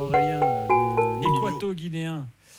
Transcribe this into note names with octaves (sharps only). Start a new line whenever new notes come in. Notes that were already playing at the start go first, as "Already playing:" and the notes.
Already playing: G#4
B4 F#5
B4 G5
F#4 G#5
A#4 A5
F#4 B5